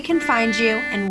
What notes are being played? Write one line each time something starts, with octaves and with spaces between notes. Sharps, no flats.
D4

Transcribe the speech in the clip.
can find you and